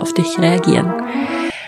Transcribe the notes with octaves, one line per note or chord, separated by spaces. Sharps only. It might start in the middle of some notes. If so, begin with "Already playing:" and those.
Already playing: E4
F#4
A#4
G4
E4
A#3
B3
C#4
E4